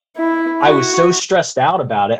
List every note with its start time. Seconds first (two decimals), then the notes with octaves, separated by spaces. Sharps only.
0.17 E4
0.63 F#4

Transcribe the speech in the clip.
I was so stressed out about it.